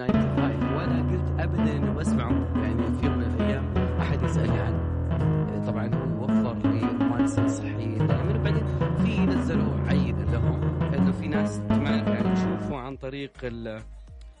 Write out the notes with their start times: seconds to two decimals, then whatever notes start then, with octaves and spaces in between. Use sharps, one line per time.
0.09 G#3
0.14 E2 C#3 A3
0.37 C#4
0.61 B3
0.86 E2 C#3
1.58 E2 C#3 A3
1.82 G#3
2.06 A3
2.30 E2 B2 C#4
2.55 B3
2.79 B3
3.03 E2 B2 B3
3.39 G#3
3.75 E2 F#3
3.79 B2
3.99 E3
4.23 E3
4.36 D#3
4.47 E2 B2 E3
5.11 E3
5.20 G#2 D#3
5.92 G#2 E3
6.29 A3
6.64 G#2 C#4
6.82 B3
7.00 C#4
7.19 C#4
7.37 G#2 C#4
8.00 D#3
8.09 E2 C#3 E3
8.45 D#3
8.81 E2 C#3 E3
8.99 F#3
9.17 F#3
9.27 C#4
9.35 B3
9.54 E2 C#3 G#3
9.90 F#3
10.26 E2 C#3
10.43 D#3
10.62 D#3
10.81 E3
10.98 G#2 F#3
11.34 G#3
11.70 G#2 A3
11.89 A3
12.07 G#3
12.20 G#3
12.25 F#3
12.42 G#2